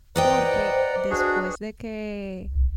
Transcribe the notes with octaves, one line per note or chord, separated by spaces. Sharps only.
B4 C5 D5 D#5 F#5 G5 A#5
D4 F#4 G#4